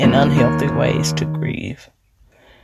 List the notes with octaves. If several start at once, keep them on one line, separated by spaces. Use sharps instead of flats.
D#2 F#3
D#3 A#4 C#5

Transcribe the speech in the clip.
and unhealthy ways to grieve.